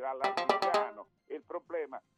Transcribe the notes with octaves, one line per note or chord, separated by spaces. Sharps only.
G3
F3
G3
G3
G#3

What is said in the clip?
l'ha l'artigiano, il problema...